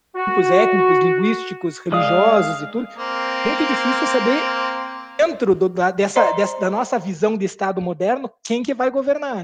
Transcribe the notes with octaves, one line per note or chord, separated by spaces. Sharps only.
F#4
G#3 D5 F5 D#6
A#3 C4
C5 D5 D#5 A#5 C6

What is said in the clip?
grupos étnicos, linguísticos, religiosos e tudo, muito difícil saber dentro do, da, dessa, dessa, da nossa visão de Estado moderno quem que vai governar,